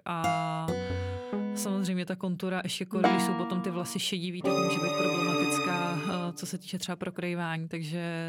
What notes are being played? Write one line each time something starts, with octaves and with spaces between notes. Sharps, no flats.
F5
F#2 B3
F#2
G#3
A#3 E4 F#5
D3 C#4 G4 D5 D#6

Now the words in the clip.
A Samozřejmě ta kontura ještě kor, mm. když jsou potom ty vlasy šedivý, tak může být problematická, eh, co se týče třeba prokrývání, takže